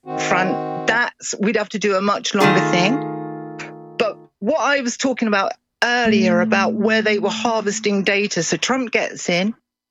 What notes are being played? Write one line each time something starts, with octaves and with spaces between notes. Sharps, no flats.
D#3 C4 F#4
D#3 A3 F4 G#4
A#2 A3